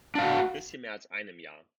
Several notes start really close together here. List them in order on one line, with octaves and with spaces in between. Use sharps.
D4 F5 F#4